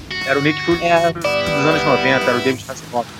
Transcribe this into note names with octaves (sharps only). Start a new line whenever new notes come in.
F#4
G3 B3 E4 D5